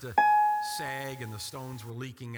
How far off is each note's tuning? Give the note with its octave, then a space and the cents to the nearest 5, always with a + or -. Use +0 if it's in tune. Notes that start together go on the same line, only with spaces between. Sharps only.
G#5 +20